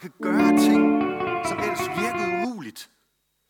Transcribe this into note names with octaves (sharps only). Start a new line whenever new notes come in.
F#3 A3 D4
F4
F#4
F4
F#4
F#4
F4
E4
E4
F4
F#4
F4
F4